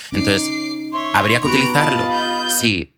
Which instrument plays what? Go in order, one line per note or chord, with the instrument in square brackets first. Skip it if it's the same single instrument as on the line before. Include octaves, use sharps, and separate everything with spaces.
[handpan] C#4 D#4 [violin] D6 C7
[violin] C#5 [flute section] E5 C6 C#6
[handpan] B3 G4 [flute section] F#4 B5 [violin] A#5 D7
[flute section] F4 D#5 B5 [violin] A5
[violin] G6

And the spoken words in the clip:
Entonces, ¿habría que utilizarlo? Sí.